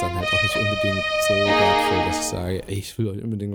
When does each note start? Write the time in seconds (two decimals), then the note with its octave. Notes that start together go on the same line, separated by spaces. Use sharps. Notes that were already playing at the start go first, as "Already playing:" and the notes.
Already playing: F4
0.22 D#5
0.54 D#5
1.47 A#3 D#4 G#4